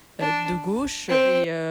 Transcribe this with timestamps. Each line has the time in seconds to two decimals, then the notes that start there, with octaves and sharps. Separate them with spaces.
0.20 D4
1.09 C4